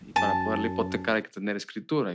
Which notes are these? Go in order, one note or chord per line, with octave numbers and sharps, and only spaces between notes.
F#2 G#5 A5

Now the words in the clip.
Y para poderle hipotecar hay que tener escritura.